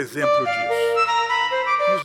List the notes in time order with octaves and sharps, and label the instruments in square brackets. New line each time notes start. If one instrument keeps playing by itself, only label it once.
[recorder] D5
F5
A#4
E6
A#5
B5
C5
D6
D5